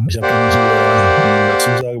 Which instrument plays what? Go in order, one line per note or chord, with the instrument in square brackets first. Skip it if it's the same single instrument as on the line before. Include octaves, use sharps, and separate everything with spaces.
[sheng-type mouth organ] A#3 G4 C5 D5 F#5